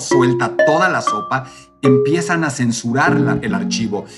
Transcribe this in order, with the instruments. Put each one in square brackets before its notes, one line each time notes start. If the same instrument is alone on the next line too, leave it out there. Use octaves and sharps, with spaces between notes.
[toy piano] F4
D#5
D6
G#4
[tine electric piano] C3 F3 A#3 D4 G#4
F#3 A#3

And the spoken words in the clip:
suelta toda la sopa, empiezan a censurar el archivo.